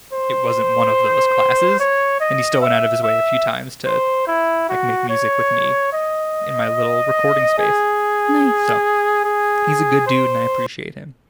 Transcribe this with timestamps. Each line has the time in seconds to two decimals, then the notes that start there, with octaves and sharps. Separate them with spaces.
0.13 C5
1.80 C#5
2.21 D#5
2.61 E5
3.03 E5
3.86 C5
4.27 E4
4.69 F#4
5.09 C#5
5.92 D#5
7.58 G#4
9.24 G#4
10.07 C5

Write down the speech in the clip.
it wasn't one of those classes, and he still went out of his way a few times to like make music with me in my little recording space. Nice. So he's a good dude, and I appreciate him.